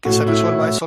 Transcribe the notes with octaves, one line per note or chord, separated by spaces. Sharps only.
A2 F#4
E4
A2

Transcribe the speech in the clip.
que, se resuelva eso